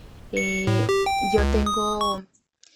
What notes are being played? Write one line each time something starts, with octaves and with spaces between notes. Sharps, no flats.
C#7
A2
G4
G5
C#2
D#6
C#6